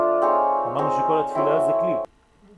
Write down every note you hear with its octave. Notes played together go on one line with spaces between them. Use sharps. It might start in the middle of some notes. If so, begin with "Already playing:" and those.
Already playing: F3 A3 D4 F4
C4 D#4 G#4 C#5
C4 D#4 G#4 C#5
F#3 A3 C4 E4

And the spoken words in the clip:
אמרנו שכל התפילה זה כלי,